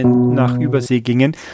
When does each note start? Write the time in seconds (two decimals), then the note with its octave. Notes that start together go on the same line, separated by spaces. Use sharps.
0.04 B2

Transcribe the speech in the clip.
in, nach Übersee gingen,